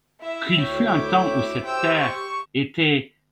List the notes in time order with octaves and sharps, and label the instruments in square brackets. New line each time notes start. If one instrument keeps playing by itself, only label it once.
[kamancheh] E4 E5
[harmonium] D2 C#5 G5
[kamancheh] E4 D6
[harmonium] G4 C5 [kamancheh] G5 E6
[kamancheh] C#6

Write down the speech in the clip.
Qu'il fut un temps où cette terre était